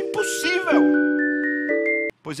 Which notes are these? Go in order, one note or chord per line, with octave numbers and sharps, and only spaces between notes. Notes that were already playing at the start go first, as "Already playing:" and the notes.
Already playing: E4 G4 A#4 D5
F#6
F#6
D4 F#4 B4 D5 G6
F#6
A6
A#6
E4 A4 D5 B6
C7